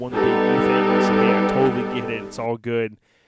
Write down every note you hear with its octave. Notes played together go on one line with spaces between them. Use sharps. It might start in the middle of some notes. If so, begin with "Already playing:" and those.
G3 B3 D#4 G4 A4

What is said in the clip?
won the debut thing." And I said, "Hey, I totally get it. It's all good."